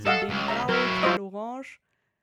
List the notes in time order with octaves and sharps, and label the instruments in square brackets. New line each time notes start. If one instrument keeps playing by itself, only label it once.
[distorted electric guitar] A4 [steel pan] D#5 F5 F#5
[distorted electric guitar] C#2
[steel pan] E5 A#5
[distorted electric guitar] F#3 E4 [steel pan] A#4
[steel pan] F4 C5 D#5